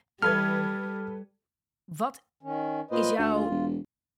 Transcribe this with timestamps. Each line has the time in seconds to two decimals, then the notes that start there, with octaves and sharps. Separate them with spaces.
0.22 G3 A4 B4 F6 G#6
2.43 D#3 C#4
2.91 A#2 B4 C5 D#5
3.18 D2 A3 F#5
3.32 F4
3.49 E1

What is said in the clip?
Ehm, wat is jouw